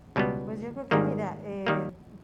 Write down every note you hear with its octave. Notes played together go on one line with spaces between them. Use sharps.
C#2 B2 G3 B3
G#1 G#2 D#3 G3 A#3
D#3 G3 A#3